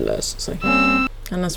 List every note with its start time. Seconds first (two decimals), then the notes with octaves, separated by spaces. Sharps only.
0.64 G3 A#3 C4 C#4 E6